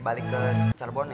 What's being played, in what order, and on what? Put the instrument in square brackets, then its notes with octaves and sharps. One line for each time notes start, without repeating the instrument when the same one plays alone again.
[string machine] A2 E3 A3 G#5